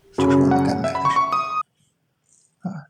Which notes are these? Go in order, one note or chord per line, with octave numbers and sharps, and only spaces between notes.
F#2 C#3 F#3 C#4 B5
F#5
E5
B5
C#6
C#6
D#6